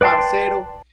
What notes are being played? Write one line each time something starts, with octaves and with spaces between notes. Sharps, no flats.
B4 D5 G5 A5 C6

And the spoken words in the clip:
parcero,